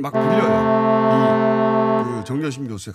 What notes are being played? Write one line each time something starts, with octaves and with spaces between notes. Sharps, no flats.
C3 A3